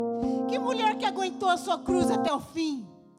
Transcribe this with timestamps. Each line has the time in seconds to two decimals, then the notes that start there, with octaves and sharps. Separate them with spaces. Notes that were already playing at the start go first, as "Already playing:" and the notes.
Already playing: A#3
0.23 C4
1.88 C4
2.01 A#3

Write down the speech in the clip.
Que mulher que aguentou a sua cruz até o fim.